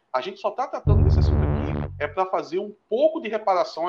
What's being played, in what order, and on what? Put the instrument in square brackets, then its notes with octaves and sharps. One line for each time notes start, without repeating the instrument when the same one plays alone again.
[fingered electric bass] F#1 [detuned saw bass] D2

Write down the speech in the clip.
A gente só está tratando desse assunto aqui é para fazer um pouco de reparação